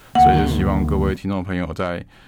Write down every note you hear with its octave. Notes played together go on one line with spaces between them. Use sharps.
D2 A#3 F#5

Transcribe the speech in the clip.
所以就希望各位听众朋友在，